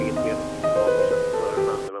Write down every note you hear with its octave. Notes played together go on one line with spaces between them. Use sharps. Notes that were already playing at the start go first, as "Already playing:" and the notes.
Already playing: E2 C3 D#3 C5
D#5
D#5
C5
B4
C5
B4
A4
G4